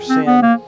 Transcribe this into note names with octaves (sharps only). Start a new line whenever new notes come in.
C4
B3
A#3